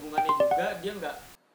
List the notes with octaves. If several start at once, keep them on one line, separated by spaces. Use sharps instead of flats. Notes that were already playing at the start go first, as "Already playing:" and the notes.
G5
C6
D5
F#5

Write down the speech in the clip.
hubungannya juga, dia nggak